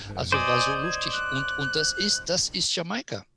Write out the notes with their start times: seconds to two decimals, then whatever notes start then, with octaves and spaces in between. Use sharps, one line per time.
0.32 C5 D5 D#5 G#5
0.83 G#6
1.13 F#6